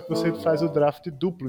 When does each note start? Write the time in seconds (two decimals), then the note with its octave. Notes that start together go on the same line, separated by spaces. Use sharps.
0.10 E3 A3
0.33 G2
0.45 G3
0.57 G2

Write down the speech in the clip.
que você faz o draft duplo.